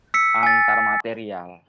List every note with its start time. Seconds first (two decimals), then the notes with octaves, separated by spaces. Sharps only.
0.14 E6 B6 C#7
0.43 G#5 A6